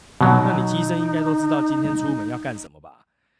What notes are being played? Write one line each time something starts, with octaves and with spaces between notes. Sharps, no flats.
B2 F#3 D#4